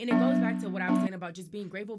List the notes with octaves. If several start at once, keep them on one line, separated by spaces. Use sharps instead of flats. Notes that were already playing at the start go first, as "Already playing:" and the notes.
F#3 B3 D4
F#3 B3 D4